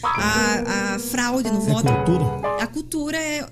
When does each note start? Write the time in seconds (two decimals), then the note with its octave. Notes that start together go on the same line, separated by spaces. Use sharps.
0.03 A#5 B5 C#6 D#6 E6 G#6
0.15 D1 D7
0.35 A#3 B3
1.45 A3
1.86 D#1 C#3 B4 F#5 B5 D#7
2.43 G#4 D5 C6